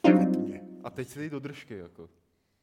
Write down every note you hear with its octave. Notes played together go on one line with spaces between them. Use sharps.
F#3 G3 C4 D4 D#4 F4